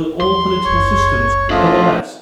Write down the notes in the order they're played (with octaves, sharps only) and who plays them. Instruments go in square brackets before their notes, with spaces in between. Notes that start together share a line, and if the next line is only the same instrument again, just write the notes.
[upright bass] E2 F3 [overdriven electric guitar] C6
[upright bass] F#1 C#2 [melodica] C#5 C#6
[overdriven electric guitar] F3 D4 [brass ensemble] A3 C#4 F4 [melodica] D#5 E5